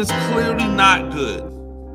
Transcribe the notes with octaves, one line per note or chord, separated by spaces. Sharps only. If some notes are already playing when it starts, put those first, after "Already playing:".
D#3 E3 C4 B4 A#5 C6
C4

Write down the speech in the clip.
is clearly not good?